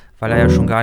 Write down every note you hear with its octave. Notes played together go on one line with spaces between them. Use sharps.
E2 D3 F#3 B3 D4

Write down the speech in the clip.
weil er ja schon gar